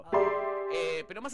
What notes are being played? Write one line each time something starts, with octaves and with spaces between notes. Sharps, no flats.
G4 G#4 D5 E5 C6